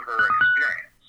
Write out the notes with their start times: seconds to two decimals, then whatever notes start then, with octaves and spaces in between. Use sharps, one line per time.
0.19 F#6
0.30 D#6
0.41 F#6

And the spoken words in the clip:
her experience.